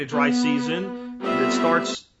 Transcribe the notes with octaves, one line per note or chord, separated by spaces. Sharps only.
B3
G3 A3 B3 C4 F4 E5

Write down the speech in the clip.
a dry season that starts